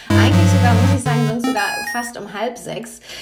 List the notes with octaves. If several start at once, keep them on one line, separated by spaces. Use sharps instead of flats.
G2 G#3 E4
G2 F3 F#3
D3
C4
G#5 G#6
A#6